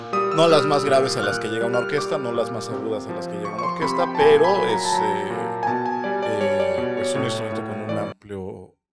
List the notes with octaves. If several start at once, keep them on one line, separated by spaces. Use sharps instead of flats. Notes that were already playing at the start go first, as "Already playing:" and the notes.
Already playing: A#2
G3 D#6
E6
E6
G3 F6
A#2
F6
A#2 F#6
G3
F6
G3 D6
A#2
C3
F3
F3 C#6
C#6
C6
C3 B5
G5
A5
A#2 G#5
B5
F#3
A#5
A5
F#3 A#5
A#2
G#5
B2 A5
G#5
G3 D5
D5
G3 C#5
D5
B2
C#5
A2 C#5
A2
E3 D5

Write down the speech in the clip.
No las más graves a las que llega una orquesta, no las más agudas a las que llega una orquesta, pero es eh, eh, pues un instrumento con un amplio,